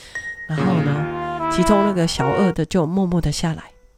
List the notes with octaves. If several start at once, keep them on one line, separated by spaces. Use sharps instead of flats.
A#6
G2 A#2 C#3
D#2 F4
E4
F#4 A#4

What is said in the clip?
然后呢，其中那个小二的就默默的下来，